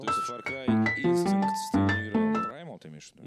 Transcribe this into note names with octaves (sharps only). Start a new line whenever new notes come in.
E6
C#7
A2
B6
F3
G3
A5
G2
A6
A3
E6